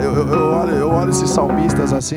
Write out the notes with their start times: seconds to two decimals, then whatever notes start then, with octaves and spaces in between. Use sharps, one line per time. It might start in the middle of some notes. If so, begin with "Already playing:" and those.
Already playing: C#2
0.13 C#3
0.32 F#3 D#6
0.52 C#2
0.72 C#2
0.91 C#3
1.11 F#3
1.31 C#2
1.49 C#2
1.69 C#3